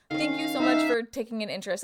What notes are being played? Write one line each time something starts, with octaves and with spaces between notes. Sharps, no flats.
D#3 C#4 F5
D#4 E5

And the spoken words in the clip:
thank you so much for taking an interest.